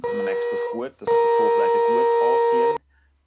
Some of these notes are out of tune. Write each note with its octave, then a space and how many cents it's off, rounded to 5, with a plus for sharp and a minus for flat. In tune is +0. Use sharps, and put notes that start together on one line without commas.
A#4 +40
A#4 +5